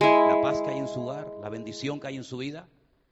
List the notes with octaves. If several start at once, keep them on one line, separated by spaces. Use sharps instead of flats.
G#3 E4